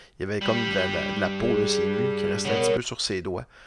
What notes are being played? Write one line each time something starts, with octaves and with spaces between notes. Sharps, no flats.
G2 G3
G#4
B2 A#4 C#5